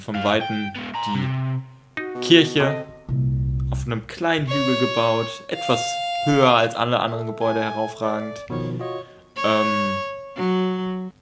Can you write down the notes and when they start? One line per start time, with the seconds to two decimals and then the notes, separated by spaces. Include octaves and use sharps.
0.15 G2 F5
0.41 G5
0.76 G#3 B3
0.95 A#5 C6
1.15 C3
1.97 D#4 F#4
2.15 B2
2.60 C3 C4 A4 D#5
3.09 C2 A#2
4.48 C#5
5.54 F5
7.08 A4 E5
7.40 G#5
8.02 D5
8.50 B2 D#3 F3 C#5
8.80 F4 F#4 C#5 D#5
9.36 C#5
10.36 F#3